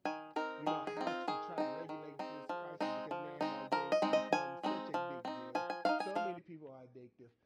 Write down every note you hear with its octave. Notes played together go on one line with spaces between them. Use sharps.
D#3 G#5
C4 D#4 A#4
D#3 G#4
G#4
C4 D#4
F4
D#3 G#4
C4 D#4
D#3
C4 D#4
F3
G#3 C4 D#4
F3
G#3 C4 D#4
F3 A#4
D#5
G#3 C4 D#4
D#5
F3 G#5
G#3 C4 D#4
F3
C4 D#4
F3 G#5
G#5
C4 D#4 F5
G#5
F3 F5